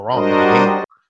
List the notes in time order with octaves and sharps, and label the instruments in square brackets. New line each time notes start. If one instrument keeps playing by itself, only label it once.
[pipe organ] G3 D4 F#4 A#4 C5 D#5